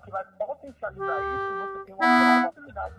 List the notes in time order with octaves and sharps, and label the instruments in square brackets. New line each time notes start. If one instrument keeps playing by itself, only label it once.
[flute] G4
[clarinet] B3 [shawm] E4 [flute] F#5